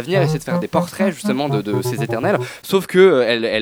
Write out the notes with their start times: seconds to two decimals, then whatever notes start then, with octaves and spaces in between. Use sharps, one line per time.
0.15 C#3
0.27 D#3
0.51 F3
0.74 F3
0.99 G#3
1.24 G#3
1.49 C#3
1.73 B2
1.85 B2
1.98 C#3
2.09 A#2
2.22 A#2
2.37 B2